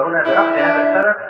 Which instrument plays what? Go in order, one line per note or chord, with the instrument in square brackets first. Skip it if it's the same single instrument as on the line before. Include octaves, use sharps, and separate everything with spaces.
[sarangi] E4 [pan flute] E5
[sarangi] D4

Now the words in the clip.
هنا باخذ هذا السبب